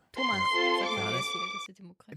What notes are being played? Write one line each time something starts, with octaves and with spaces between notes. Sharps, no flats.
C6
C4 F4 A4
D6